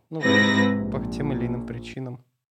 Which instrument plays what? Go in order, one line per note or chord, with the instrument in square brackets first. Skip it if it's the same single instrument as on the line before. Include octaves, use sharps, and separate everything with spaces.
[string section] G#2 C3 E4 B4 A#6
A#1